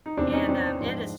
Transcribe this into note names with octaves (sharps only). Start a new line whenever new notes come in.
D#4
E2 C3 E3 C4 D4
C#4 D#4
C4 D4
G#2 F3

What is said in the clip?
and um, it is